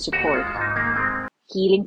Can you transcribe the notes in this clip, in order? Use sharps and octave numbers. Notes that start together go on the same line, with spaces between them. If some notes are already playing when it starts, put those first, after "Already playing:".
D#2 F#4
G#3 F4
F4
G#2
D#4
D#3 A#3
G#3 C4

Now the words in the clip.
support. Healing